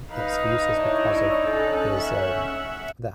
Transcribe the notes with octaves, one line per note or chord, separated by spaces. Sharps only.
D#4 B4 F5
D4 E4 C#5
C#4 A4 F#6
E5 F#5